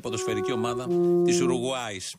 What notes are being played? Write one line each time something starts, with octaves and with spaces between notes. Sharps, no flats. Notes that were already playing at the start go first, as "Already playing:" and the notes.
F#4
F3